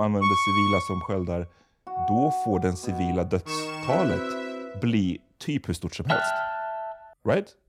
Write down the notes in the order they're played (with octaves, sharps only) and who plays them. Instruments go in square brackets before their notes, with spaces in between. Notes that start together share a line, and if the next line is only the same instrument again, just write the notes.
[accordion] C#6
[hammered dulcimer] F#4
D6
B2
[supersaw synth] D#3 C#6 E7
[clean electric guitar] C4 E4 F#4 [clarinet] B4 [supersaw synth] E5
[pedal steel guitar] E5 G5 A5 F6 F#6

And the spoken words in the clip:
använde civila som sköldar, då får den civila dödstalet bli typ hur stort som helst. Right?